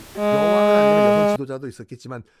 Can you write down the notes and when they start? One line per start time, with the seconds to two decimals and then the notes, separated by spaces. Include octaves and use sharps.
0.18 G#3